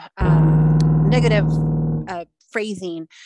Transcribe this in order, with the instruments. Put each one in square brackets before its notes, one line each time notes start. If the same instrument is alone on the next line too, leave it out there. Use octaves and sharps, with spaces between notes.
[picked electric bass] A#1 D#3